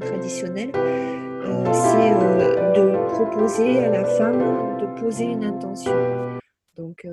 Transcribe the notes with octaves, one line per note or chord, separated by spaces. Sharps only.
C3 F3 A4 C5
C3 E3 G4 B4
B2
F4 A4
F4
E4 G4
F4 A4
A2 E3 G4 B4
G4 B4
B4 D5
G4 B4
A2 E3 F4 A4
E4
F4
G4
A4
B2 G4 B4
D5
A4 C5
B4 D5
A4 C5
G4
C3 E3 F4 A4
C3 F3
B2 G4 B4